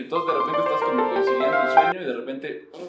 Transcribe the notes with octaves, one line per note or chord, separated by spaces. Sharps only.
C6
D6
C6
D5
C5
A#4
A4
G4
C5
E5
F5
G5